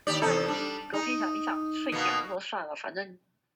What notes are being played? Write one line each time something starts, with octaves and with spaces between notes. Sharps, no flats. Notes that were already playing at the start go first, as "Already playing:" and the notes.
D#2 G4 D5
E2 C3 A4
G3 D4
D#4
B2 A#3 B3